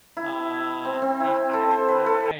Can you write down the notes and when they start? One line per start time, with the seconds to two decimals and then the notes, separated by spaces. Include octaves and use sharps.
0.17 E4
0.85 C4
1.02 C4
1.20 E4
1.53 A4
1.71 C5
1.89 B4
2.06 A4